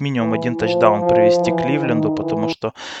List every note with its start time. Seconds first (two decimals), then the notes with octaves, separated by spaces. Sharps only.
0.18 E3
0.59 F3
1.00 F3
1.40 E3
1.80 D#3
2.21 E3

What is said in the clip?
минимум один тачдаун привести к Ливленду, потому что